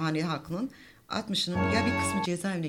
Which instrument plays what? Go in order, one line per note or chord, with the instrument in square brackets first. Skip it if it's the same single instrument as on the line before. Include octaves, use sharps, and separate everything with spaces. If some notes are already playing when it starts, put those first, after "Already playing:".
[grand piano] F#1 A#4 [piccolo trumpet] C#5 [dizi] A5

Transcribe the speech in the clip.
hane halkının 60'ının ya bir kısmı cezaevine